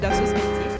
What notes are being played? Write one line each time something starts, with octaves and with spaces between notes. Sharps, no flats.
G2 F3 G#3 G5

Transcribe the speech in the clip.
la société.